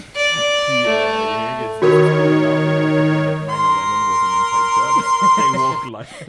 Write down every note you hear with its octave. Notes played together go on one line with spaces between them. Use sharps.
D5
A3
D#3 F#4 A#4 C#5
A#4 C6